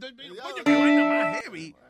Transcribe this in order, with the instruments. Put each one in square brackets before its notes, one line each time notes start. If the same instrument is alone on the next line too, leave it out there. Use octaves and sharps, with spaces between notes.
[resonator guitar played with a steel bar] D4 [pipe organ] E5